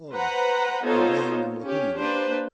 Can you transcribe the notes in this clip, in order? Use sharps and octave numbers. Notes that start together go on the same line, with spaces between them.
B4 C5 F#5 A#5
B3 D#4 F4 A4 C5 C#5
C#4 G4
A#3 D4 G4 B4 C5